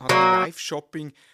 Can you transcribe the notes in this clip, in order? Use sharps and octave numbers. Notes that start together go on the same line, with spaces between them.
F#3 A#3